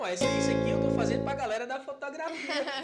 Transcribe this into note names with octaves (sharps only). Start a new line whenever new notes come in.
A1 C#4 C5